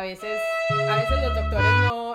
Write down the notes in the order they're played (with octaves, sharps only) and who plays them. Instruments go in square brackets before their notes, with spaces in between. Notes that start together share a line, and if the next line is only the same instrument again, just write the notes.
[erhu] E5
[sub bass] C#3
D2
[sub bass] G2 [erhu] B4